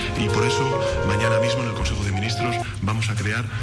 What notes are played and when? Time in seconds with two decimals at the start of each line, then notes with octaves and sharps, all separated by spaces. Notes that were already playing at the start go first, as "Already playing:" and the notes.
Already playing: A#2 G#3 F4
0.20 G#4
0.28 A#4
0.35 G#4
0.46 A#4
0.71 C3 F3 G#3 C#5
0.84 C5
0.97 A#4
1.10 C5
1.23 C#5
1.74 C#3 F3 G#3
2.13 F#5
2.25 F5
2.39 F4